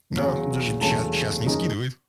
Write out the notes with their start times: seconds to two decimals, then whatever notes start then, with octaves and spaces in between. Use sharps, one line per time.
0.17 E2 C#3 F#3
0.81 E1 E2 C#3 F#3 A3 A5
1.47 F#2 D#3 G#3 D#4